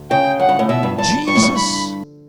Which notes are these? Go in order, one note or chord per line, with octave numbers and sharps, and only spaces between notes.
C#3 G5
F#2 F#5
G2
A2
B2 E5
G2
G2 A5
G2 C#6
A2
G2
B5